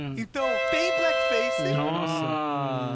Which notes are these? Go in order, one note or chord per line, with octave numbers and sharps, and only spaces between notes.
C5 E5